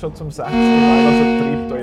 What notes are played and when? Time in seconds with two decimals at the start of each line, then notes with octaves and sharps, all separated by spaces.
0.48 A#3 F#4